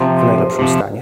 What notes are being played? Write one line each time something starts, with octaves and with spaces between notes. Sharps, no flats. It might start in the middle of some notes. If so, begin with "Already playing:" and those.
Already playing: C3 F3
C3 F3